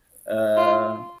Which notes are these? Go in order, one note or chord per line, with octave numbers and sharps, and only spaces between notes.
F4